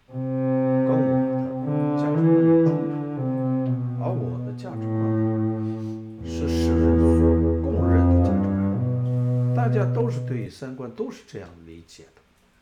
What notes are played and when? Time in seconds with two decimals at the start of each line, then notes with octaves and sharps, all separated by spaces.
0.12 C3
1.63 D3
2.14 E3
2.65 D3
3.17 C3
3.67 B2
4.68 A2
6.21 E2
7.73 F2
8.24 G2
8.74 B2